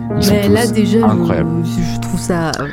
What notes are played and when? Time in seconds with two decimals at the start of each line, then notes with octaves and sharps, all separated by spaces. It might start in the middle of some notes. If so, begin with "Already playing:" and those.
Already playing: A#2
0.10 G#3
0.53 A#2
0.99 A#3
1.43 A#2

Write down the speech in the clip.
Ils mais là déjà, je, trouve ça,